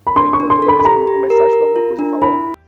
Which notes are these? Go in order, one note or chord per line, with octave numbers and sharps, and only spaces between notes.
B5
D4 C6
C#6
D4
C6
A4
B5
B5
G4 A#5
G4
A#4
A#4
F4
D4
E4 B5